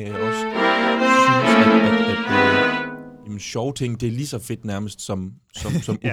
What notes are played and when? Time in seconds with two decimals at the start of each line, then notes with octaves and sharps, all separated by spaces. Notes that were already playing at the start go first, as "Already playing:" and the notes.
0.11 A3 A4
0.55 G3 A#3 C4 E4 A#4
0.98 C4 C5
1.41 F3 A3 A#3 C#4 E4 A4
1.85 A#3 A#4
2.28 D#3 G#3 B3 C4 E4 B4